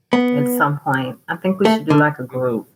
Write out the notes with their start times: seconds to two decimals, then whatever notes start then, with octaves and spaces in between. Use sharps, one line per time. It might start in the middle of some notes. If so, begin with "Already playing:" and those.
0.13 B3
1.65 A3
1.90 D3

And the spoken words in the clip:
at some point. I think we should do like a group.